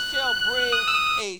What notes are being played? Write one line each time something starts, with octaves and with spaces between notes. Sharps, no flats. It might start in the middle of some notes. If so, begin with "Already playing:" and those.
Already playing: F#6
D#6
E6
D#6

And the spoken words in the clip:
shall bring a